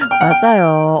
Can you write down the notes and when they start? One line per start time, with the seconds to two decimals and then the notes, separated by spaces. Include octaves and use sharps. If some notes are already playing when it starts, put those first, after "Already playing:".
0.01 F6
0.11 G5
0.21 F#5
0.30 G5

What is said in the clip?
맞아요.